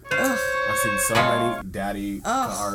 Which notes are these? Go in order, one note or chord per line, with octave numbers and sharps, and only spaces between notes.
F4 C5 C#5
C#3 G#3 A3 F4 F#4 B4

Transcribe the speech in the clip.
Ugh. I've seen so many daddy Ugh.